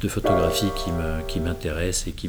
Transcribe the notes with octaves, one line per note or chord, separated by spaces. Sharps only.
G4 A#4 C#5 E5 F5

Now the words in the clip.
de photographie qui m'intéresse et qui